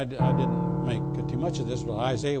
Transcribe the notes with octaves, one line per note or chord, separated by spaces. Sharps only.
D#1 A#1 C#3 A5 C7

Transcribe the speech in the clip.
I didn't make too much of this, but Isaiah